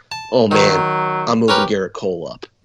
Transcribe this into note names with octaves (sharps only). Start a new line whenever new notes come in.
A5
D#3 F#3
C#4 G4 A#4 B4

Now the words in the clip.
"Oh man, I'm moving Gerrit Cole up."